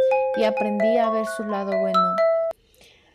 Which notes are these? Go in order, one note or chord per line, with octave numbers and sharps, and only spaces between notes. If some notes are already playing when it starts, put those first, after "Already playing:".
Already playing: C5
G#5
C5
G#5
E5
C#6
F#6
C6
E5
E6
E5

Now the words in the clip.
y aprendí a ver su lado bueno.